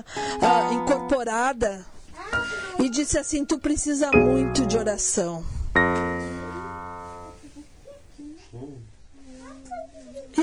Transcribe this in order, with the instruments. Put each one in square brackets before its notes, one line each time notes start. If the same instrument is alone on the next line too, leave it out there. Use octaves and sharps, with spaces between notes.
[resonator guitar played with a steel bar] G#4
F3 B3 F#5 A#5
[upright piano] F6
B1 G#4 D#7
[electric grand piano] F2 A#6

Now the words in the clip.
uh, incorporada. E disse assim: Tu precisa muito de oração. E